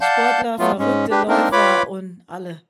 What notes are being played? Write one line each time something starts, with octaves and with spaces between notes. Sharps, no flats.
D5 F5 F#5 A5 G6
F#3 A3 B3 F4
G#2 G#3 C#4
D4 G4 B4
A#3 C4 D4 D#4 A#4
F4 B4 C#5 B5 D6